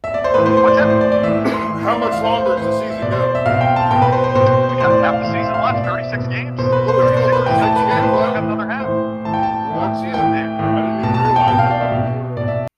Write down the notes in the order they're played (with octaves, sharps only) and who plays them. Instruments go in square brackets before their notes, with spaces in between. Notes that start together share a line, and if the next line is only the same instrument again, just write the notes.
[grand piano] E5
D5
C5
A2 E3 B4
C5
C5
D5
A2 E3 C5
C5
D5
D5
A2 E3 E5
C6
A2 E3
D5
E5
A2 E3 F5
C5
C5
B4
A2 E3 C5
E5
B2 D5
C5
D5
E5
B2 F5
G5
A5
B2 G5
B4
C5
C5
B2 C5
C5
C5
A2 E3 C5
D5
F5
F5
A2 E3 F5
E5
F5
B2 E5
D5
E5
B2
B2 C5
B4
C5
B2 D5
C5
B4
A2 E3 G5
A5
B4
A2 E3 B4
C5
B4
A2 E3
A2 E3 C5
A2 E3 A5
G5
A5
A2 E3
A2 E3 G5
A2 E3
B2 A5
A5
A5
G5
B2 G5
F5
D5
E5
B2
B2 D5
E5